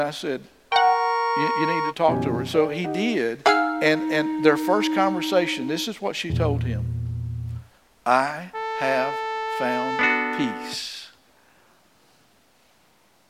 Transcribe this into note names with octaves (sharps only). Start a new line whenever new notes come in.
A#4 F#5 G5 C#6
F#1 B2 E3 C#4 G4 G#5
A4 D5 G5
D#4 G4 F#5
D#4 G#4 F5 F#5 G#5 E6 F6
E2 A#2
A4
B3 D4 F#4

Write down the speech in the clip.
I said, you, you need to talk to her. So he did. And, and their first conversation, this is what she told him I have found peace. Peace.